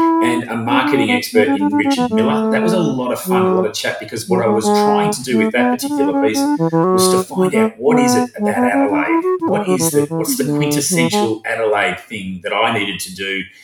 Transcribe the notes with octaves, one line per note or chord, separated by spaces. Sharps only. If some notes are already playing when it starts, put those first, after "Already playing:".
Already playing: E4
C#4
D4
C#4
B3
B3
C#4
D4
D4
C#4
B3
A3
F#3
F#3
G#3
G#3
A3
B3
C#4
D4
C#4
D4
C#4
C#4
D4
E3
E3
F#3
F#3
A3
B3
G#3
B3
C#4
D4
E4
F#4
E4
F#3
G#3
F#3
E3
D3
E3
D3
F#3
E3
G#3